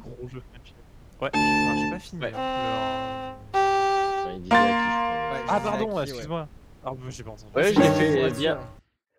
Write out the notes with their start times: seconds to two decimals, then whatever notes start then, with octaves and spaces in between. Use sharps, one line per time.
1.34 D2 A5
2.36 C4
3.54 G4
4.51 A#3 C6 A6
7.76 G2 D#3 C#5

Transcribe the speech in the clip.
gros jeux Frenchies. Ouais, j'ai- enfin j'ai pas fini Ouais. hein, le 1, mais... Ouais, il disait à qui, je crois. Mais... Ouais, Ah pardon, à qui, ouais. excuse-moi. Ah, bah, j'ai pas entendu. Ouais, je l'ai c'était pour fait être via- sûr.